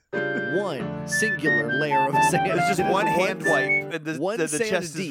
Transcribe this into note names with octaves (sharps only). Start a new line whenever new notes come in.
C#3 G3 D4 F4 G6
F2 D3 A3 D4
A6
D3 A3 D4 F4 A#6
G6
A5
E2 D3 G3 C#4 E4 A5
G5
E5
F5
E3 G3 A#3 C#4 G5
G5
A5
D3 G3 D4 G4 A6
C#7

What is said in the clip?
one singular layer of sand. There's just one hand one, wipe, and the, one the, the chest deep.